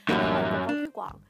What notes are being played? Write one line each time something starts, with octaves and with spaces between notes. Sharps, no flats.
F#2 A2 E3 G3 A#3 D#4
D4